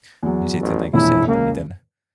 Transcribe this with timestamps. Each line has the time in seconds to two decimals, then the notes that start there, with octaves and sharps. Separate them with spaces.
0.23 E2 F#3
0.60 A1
0.93 E1 A#1 F2 E4
1.28 C#2 A#3